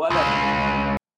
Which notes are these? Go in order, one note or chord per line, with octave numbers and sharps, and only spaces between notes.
C#2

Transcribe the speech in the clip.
ولكن